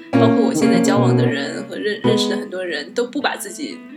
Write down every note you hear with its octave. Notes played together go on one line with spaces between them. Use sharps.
A#2 A#3 C#4
D#3
C#3 A#3 C#4
F3
C#3
B2
B2 G#3 B3